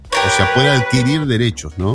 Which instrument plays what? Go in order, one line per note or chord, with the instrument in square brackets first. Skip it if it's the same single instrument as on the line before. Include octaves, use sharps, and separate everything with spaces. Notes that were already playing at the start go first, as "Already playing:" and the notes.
[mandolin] G4 A#4 C#5 [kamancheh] B4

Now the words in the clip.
O sea, puede adquirir derechos, ¿no?